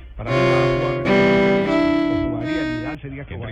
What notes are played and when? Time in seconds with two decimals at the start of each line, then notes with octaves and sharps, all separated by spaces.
0.28 C3 F4 C#5
1.03 E3 G3 B3
1.65 D4 E4
2.43 D#4